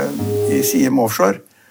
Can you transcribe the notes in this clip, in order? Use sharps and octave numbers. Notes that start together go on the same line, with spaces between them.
G#2
G4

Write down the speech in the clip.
i CM Offshore